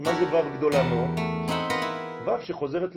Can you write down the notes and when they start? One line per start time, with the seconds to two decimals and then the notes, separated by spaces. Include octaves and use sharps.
0.05 D4 E4 F#4 G4 A#4 C#5
0.72 E2 G3 A#4 F#5 A5
1.17 A3
1.48 C4 D#4 G#4 E5 F#5 B5
1.70 F4 A#4 B4 D#5 F#5
1.82 E4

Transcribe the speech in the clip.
מה זה ו' גדולה מאוד? ו' שחוזרת